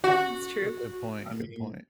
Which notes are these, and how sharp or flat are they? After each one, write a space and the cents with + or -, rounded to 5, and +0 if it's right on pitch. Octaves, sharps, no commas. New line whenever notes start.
F#4 -15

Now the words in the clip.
that's true. good point. I good mean, point.